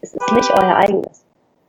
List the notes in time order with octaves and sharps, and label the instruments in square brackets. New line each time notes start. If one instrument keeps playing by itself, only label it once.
[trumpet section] G4 [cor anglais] B4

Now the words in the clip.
es ist nicht euer eigenes.